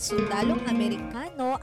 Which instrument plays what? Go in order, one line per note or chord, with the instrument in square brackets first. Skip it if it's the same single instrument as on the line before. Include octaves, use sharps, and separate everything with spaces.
[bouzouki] G#3
[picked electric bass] A3
[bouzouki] F3
[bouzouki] F3 [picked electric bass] A#3
[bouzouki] F3 [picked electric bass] B3
[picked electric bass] A#3
[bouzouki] F3
D#3